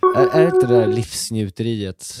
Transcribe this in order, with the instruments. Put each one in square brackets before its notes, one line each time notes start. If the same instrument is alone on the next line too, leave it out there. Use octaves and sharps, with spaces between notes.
[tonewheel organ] F#4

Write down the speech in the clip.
Är, är inte det där livsnjuteriet?